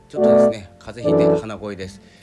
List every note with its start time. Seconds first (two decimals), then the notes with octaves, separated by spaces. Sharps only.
0.16 B2 A3 F#4 D5
1.02 F#2 E3 D4 A4 D5